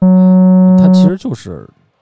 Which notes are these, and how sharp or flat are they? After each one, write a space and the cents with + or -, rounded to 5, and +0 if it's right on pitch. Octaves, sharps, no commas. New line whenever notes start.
F#3 +0